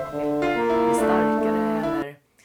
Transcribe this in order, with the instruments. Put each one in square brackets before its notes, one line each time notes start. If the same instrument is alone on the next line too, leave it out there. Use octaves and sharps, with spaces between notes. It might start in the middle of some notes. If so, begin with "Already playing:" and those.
Already playing: [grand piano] C5 E5
[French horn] D3
[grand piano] F4
[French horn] A#3
[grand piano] E4
[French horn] A3 [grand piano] D4
[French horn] A3
[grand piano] E4